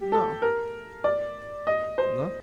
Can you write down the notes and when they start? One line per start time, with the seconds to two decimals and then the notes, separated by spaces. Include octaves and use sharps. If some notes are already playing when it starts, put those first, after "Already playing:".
Already playing: G4
0.12 A4
0.42 A#4
1.04 D5
1.67 D#5
1.98 C5